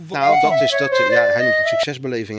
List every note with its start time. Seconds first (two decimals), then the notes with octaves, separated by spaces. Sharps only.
0.21 F5
0.31 F#5
0.50 E5
0.71 C#5
0.91 C5
1.11 D5
1.39 D#5
1.64 E5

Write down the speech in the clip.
wat- Nou, wat dat is dat. Ja, hij noemt het succesbeleving.